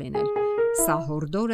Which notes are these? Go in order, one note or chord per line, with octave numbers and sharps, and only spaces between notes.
G#4
G#4
A#4
E4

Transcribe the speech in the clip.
լինել։ Սա հորդոր